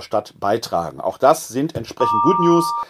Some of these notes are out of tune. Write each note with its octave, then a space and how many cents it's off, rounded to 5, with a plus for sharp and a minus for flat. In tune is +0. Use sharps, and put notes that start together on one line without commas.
A#5 +5 D6 +15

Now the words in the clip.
Stadt beitragen. Auch das sind entsprechend Good News.